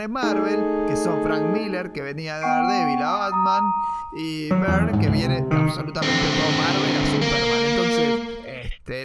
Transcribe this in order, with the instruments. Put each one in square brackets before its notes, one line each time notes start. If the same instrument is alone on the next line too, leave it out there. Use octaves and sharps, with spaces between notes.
[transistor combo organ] A3 D#4 G#4
[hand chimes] B3 F#5 G5 C#6 C7 D7
A5 D#6
A#5 D#6
[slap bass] F#3
E2
G#2
C#2
C3
D#3
[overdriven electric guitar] D3 C4
A#3